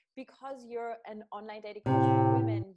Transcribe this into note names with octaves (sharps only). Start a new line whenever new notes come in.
A2 C3